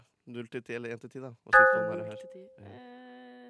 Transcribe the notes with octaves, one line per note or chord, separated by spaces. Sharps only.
C5 G#5 D#6 F#6 G#6 A6